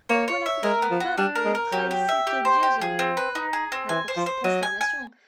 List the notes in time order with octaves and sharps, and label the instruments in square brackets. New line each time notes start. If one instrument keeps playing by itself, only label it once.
[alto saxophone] A#3 [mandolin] C#5
[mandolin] C#5
E5
[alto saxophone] G#3 [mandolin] A#4
[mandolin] B3
[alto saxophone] F3
[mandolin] F#4
[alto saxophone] G3 [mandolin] D4
[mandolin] A#4
[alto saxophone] G#3
[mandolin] A#4
[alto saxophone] F#3 [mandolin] G4
[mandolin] G4
E5
G4
C5
G4
[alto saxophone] F3 [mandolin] G#4
[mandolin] C4
B4
D#4
G#4
C4
[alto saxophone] E3 [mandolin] G#5
[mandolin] C5
[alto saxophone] F3
[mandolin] C5
[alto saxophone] F#3 [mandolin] D#5
[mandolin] G#5
G#5